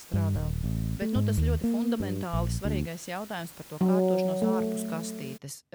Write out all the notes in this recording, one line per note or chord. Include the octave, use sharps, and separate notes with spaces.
G2
D#1
A1
A3
G#2
D#2
A#3
G2
A#1
D2
F#3
A3